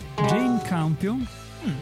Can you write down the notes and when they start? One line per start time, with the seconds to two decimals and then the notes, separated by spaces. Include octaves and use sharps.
0.18 G#3
0.24 G3
0.30 F#4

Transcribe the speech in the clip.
Jane Campion,